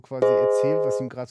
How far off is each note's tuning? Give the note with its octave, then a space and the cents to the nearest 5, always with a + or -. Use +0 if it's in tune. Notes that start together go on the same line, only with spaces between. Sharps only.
G#4 -5 C5 -25 D#5 +5